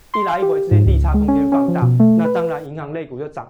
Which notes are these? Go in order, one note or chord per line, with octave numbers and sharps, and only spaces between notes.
C6
F5
G4
G#2
C#2
G#3
C#4
C#4
F3
B2
A3
B4